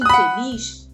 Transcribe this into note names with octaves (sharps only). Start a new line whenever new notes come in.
F#5 B5 D#6 F#6